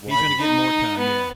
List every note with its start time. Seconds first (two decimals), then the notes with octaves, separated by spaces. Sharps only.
0.10 B5
0.41 D#4
0.98 B3